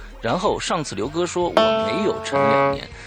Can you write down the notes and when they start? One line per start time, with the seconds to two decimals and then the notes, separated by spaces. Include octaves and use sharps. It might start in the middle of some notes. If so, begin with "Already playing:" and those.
1.57 A3
2.32 C#3